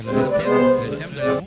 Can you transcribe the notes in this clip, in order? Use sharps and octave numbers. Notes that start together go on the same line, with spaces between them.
D2 C3 G#3 C4 C5
B4
D5
C3 G#3 B3 C5
D2 D3 G#3
A2 G#3 C4 D5